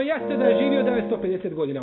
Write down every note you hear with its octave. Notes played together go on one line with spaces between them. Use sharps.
A#2 G#3
C#5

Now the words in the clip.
jeste da je živio 950 godina.